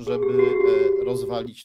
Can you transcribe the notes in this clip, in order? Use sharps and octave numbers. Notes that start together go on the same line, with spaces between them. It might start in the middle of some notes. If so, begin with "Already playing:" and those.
G#4
G4
F#4
G4
F#4